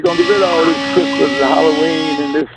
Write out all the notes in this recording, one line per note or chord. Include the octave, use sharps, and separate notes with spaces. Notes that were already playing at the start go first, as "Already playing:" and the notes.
C#4 D5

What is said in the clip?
going to get rid of all this Christmas and Halloween and this